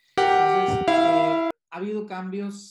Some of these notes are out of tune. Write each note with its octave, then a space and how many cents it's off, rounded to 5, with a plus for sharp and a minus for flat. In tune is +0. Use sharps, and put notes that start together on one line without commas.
G4 +0 A#4 -10 F#5 +10
E4 +0 F5 -30